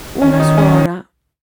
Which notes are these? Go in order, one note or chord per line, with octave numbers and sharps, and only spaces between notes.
D#3 C#4
D#4
C#4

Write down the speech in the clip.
una suora